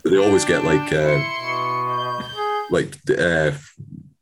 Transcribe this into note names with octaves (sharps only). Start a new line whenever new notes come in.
D4 G5
E4 C6 C#7
B2
G6
G#4